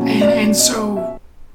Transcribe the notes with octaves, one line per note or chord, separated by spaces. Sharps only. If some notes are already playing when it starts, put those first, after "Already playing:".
Already playing: B2 F#3 A#3 C#4
D5
D#5
E5